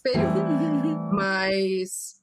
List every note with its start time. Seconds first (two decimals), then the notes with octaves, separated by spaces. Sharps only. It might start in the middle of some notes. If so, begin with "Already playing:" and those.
0.14 A2 E3 G3 C4